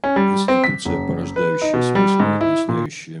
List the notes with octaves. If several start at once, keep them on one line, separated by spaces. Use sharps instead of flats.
C#4
G3
C4
B6
F#1
B4
D#4
B2
G3
G#2
E4
A#2